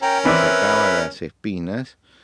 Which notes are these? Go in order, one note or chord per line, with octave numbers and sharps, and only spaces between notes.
C#4 A#4 G5 A#5
E3 C4 B4 D5 E5 B5